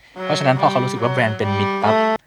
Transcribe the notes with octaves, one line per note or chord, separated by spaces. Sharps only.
F#3
G3
F#3
G3
A3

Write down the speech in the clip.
เพราะฉะนั้นพอเขารู้สึกว่าแบรนด์เป็นมิตรปั๊บ